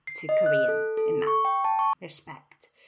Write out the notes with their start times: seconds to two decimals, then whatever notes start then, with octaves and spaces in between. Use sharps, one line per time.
0.07 C7
0.29 D#5
0.46 F#6
0.68 A4
0.97 A4
1.27 C#6
1.45 G5
1.65 A5
1.79 C#6